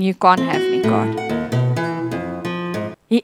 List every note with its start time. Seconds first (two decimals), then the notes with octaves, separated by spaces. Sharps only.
0.37 C4
0.53 F#4
0.83 A2
1.17 F#5
1.29 D#2
1.52 B2
1.76 E3
2.11 F2
2.45 F3
2.74 G#2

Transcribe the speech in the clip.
you can't have me, God. He